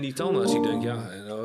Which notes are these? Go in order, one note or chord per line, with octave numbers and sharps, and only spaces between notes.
G3
A#3 D4
A#2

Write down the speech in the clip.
die tandarts die denkt, ja,